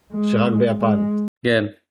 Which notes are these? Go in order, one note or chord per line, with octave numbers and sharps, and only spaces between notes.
G#3
G#3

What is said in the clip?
שרק ביפן. כן.